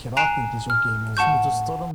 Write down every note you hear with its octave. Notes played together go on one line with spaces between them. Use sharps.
G#5 A#5 F#6 C7 D7 E7
F6
F#5 A5 C#6 G6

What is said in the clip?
geraakt en het is ook game over. Dus je moet de eh, storm